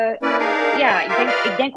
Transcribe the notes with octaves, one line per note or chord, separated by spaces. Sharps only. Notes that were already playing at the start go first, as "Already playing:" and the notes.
A#3 C#4 E4 B4 D5
D4 D#4 G#4 A#4 F5
E5 G#5
F4 G4 A#4 E5 F5
B4 D5 D#5 F5 F6